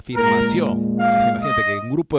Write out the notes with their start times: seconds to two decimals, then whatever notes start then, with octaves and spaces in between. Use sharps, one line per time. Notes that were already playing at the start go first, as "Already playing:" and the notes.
0.15 A#2 G#3 A#4
0.99 F5
1.42 D#5